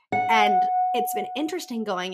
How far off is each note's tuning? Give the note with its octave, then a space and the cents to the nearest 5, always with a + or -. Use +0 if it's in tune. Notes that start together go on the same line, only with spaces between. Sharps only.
F#5 -15